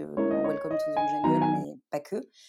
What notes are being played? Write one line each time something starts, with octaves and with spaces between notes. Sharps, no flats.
G#3 C#4 E4 A#4 C#5
D#5
C#5
D#5
G#5
D#3 F#3 B3 D#4 F#4 A#5
G#5